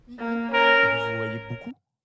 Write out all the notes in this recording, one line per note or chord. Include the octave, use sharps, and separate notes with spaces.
A#3
C#4 A#4